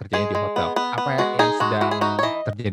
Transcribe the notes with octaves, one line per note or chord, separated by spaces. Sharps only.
G#3 G#4
G#3
B3
B3
B3
G#3 F#4
D#4 G#4
G#3 F#4
E3 F#4
G#4
D#4 F#4
C#5
E3 D#5